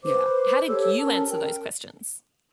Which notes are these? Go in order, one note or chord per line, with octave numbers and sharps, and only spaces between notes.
B4 C5 D6
G4 A4 C#5 E6
C#4 A#4 A5
A#4 G5